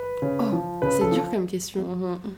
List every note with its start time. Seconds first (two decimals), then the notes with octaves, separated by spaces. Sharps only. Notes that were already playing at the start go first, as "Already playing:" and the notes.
Already playing: B4
0.22 C#3
0.52 F3
0.82 C#3 B4
1.01 A4
1.12 F3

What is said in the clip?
Oh, c'est dur comme question.